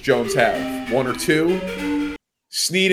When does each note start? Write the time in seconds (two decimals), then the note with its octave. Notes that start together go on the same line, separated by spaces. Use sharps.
0.10 G#4
0.24 G4
0.37 D#5
0.54 C4
0.86 B3
1.07 E4
1.28 G#4
1.48 F#3
1.67 A#4
1.78 D4
1.99 A#4